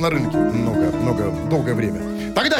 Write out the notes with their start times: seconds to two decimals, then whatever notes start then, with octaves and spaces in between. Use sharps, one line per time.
0.13 D#3 D4 E4
0.25 E4
0.33 D#4 F4
0.40 G#3
0.53 D4 E4
0.66 D#2
0.74 D#4 F4
0.93 D#2 D4 E4
1.20 D#2
1.46 D#3
1.73 G#3
2.00 G#3